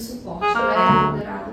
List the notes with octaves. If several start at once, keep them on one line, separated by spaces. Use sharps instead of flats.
G#4
A#3 C5 F6
F#3
D2 A#5